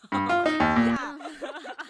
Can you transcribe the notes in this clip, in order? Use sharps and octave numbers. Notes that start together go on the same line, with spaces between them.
G2
F4
D#4
D#2
A#2